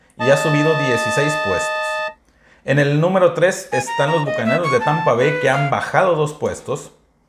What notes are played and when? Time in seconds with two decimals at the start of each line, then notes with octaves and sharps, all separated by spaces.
0.20 D#5 A5
3.72 G#5
3.87 A#5
4.07 A#5
4.25 D#5
4.45 E5
4.64 C#6
4.80 A5
5.19 B4
5.53 F5